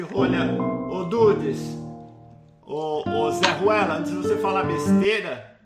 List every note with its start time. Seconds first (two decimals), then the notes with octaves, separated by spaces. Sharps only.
0.17 B1 C3 B3 C4 G#4 A#4
0.60 E5 C6
1.17 D#2 A#2
3.06 F4
3.43 D4
3.65 D#4
3.82 D4
4.24 A4
4.63 D3
4.86 G3